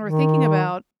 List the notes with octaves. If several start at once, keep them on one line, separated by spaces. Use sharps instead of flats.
D#3